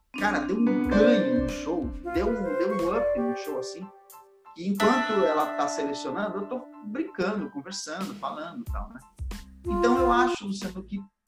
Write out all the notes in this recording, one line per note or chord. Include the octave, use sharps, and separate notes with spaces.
C4 D4
B3
C5 D5
F4
B4
C5
C#6
D5
G4
D4 E5
F4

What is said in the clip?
Cara, deu um ganho no show, deu um, deu um up no show, assim. E enquanto ela tá selecionando, eu tô brincando, conversando, falando tal, né? Então eu acho, Luciano, que